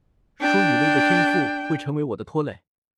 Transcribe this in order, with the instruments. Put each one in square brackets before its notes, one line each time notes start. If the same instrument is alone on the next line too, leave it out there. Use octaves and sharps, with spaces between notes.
[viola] D4 G5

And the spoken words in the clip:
说雨薇的天赋会成为我的拖累，